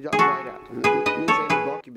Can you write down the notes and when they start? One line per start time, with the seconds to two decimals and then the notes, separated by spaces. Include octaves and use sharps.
0.13 G#4
0.19 F#4 A4
0.84 G#4 B4
1.06 B4 D#5
1.28 A4 C#5
1.50 G#4 B4